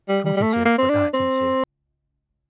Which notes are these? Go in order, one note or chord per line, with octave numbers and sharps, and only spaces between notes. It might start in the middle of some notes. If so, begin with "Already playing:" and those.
G3
G3
G3
A3
A#3
A#3
C4
D4
C4